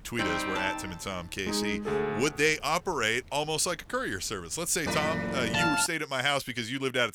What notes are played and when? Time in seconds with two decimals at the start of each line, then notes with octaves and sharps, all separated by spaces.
0.19 G3 C4 D#4
0.56 A5
1.46 G#3 D#4 G#4
1.85 D2 G#4 A4
4.86 F#2 A#2 E3 A3 B4 D5
5.55 F5 A5 F6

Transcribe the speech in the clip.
tweet us. We're at Tim and Tom KC. Would they operate almost like a courier service? Let's say, Tom, uh, you were stayed at my house because you lived out of